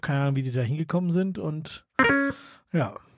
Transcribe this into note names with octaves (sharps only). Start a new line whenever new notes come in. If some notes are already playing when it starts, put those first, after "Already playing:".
C4
A#4
C#4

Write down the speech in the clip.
keine Ahnung, wie die da hingekommen sind und ja,